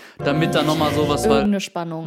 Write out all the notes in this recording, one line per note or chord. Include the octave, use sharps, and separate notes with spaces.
E1 D3 F3 C4 F4 G#4 B4 D5
A#1 F#2 E3 F3
B1 B4 F#5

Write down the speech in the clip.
damit da nochmal sowas, weil, Spannung.